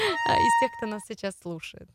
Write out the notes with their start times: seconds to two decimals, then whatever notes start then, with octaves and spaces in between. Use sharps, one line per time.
0.02 A#5
0.08 E5
0.14 A#5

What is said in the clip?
а, из тех, кто нас сейчас слушает.